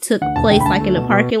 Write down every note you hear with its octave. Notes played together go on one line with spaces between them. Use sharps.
D2 F#5
E1 A5
D2 G5
B5
D2 A5
A3
B2
B2